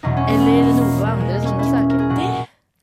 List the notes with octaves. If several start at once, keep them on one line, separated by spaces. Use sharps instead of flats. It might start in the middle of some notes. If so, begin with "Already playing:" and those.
E2 B2 F#3 D#4
C#4
B3
G#3
A#3
A#3
G#3
A#3
C#4
E4
A#4
G#4
A#2 F#3 F#4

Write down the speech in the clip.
eller noe andre sånne saker. det?